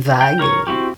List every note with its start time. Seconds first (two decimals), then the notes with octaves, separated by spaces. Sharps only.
0.21 G5
0.39 A#4 C#5 C#6
0.67 C4 E4 F#4 G4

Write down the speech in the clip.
vague,